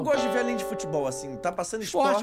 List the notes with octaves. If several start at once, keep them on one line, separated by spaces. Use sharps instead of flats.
D4 G4 A4 C#5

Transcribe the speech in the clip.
tu gosta de ver além de futebol, assim? Tá passando Esporte, esporte?